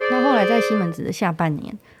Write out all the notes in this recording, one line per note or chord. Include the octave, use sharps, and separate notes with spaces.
G#4 C5 D5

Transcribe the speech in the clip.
那后来在西门子的下半年，